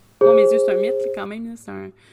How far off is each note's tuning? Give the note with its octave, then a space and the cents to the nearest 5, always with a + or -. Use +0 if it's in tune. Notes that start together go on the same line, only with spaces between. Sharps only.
G#4 -20 C5 +30